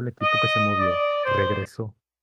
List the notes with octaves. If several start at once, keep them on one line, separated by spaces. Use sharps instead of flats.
D#5
D5
C5